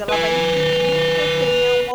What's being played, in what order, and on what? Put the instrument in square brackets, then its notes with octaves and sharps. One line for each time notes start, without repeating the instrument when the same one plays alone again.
[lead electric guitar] B4 G#5